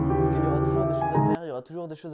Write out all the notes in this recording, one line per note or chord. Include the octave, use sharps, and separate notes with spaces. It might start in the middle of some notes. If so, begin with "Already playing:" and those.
Already playing: D#2 C#3 E3
G4
G4
E5
G#5
D#3 G#3 A#5